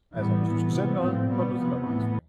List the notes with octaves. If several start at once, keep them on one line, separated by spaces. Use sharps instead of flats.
A2 E3 G3 B3
A2 E3 B3
C3 E3 G3 B3
A2 F3 C4
B2 G3 B3
C3 F3 B3
A2 E3 B3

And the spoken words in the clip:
Altså, hvis du skal sælge noget, så er du nødt til at lave markedsføring.